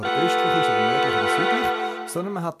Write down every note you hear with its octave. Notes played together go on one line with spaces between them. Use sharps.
A3 F4 G4 B4 F#5